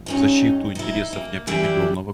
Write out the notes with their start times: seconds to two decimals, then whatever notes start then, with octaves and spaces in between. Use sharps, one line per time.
0.06 G2 C#4 D#4
0.75 D#4 E4
1.13 A#3
1.47 E3 G3 D4 E4 G4